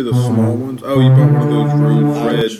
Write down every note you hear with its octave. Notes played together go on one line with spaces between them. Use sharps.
B2
A2
C3
D3